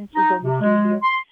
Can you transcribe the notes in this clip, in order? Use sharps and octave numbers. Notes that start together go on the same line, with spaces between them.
D#4
C3
G#3
C6